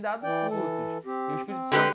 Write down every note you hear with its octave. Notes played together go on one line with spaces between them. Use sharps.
E3 D5 G5
E3 A4
C4 G4
C4
D3 G4 B4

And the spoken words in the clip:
dado frutos, e o Espírito Santo